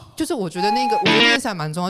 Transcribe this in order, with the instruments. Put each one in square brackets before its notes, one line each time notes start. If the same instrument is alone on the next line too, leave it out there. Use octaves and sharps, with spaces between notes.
[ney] G#5
[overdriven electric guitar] A3 D4 [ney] E4
[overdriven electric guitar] A#3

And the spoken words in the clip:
就是我觉得那个，我觉得这件事还蛮重要。